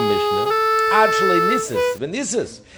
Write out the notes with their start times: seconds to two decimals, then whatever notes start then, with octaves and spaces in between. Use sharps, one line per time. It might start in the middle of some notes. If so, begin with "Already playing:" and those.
Already playing: G#4
0.46 G#4
0.50 A4
1.75 B4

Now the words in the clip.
Mishnah Actually, nisis, venisis,